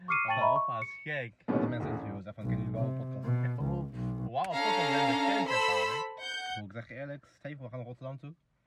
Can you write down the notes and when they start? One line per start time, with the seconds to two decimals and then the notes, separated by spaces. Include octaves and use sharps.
0.08 C#6 D6 F6 C7 C#7 D#7
0.28 G5 A5 C#6 A6 D#7 F#7
0.41 D#5 E5 A#5 B5 C#6
0.56 C#6
0.82 C#7
1.48 D#2 A2 C3 G3 B3 C#4
1.65 D#4
1.80 F#1 D2
1.91 A1
2.43 B1
2.78 C3
3.24 B2
3.63 C#2
3.95 B1
4.52 C#4 D4 A4 F5 A#5
5.49 A4 C5 B5 C6 E6
6.18 F#5 G6